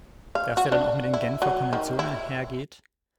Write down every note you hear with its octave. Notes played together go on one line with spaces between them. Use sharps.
F5
F#4
D4
E4
F#3
D#3
E4